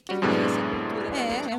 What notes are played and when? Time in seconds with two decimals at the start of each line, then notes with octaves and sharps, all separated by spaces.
0.09 G3 F#4
0.22 F#2 A2 C3 G#3 B3 D4